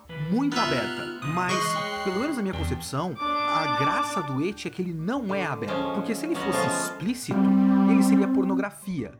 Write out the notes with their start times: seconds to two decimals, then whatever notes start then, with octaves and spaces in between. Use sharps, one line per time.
0.09 E3 B4
0.52 B3 D#4 F4 G4 E5 F6 F#6
1.22 C3 F3 D#4 D#6
1.49 E3 G#3 C5 D#5 C#6 F#6 C7
1.76 C#5 G5
2.53 E2 C4 D4 G5
3.17 D4 D6
5.29 D3
5.68 F3 G#3 C#4
6.34 F#3 B3 C#4 F#4 D#5
6.52 F3 G#3 A3 F4
7.31 G3 C4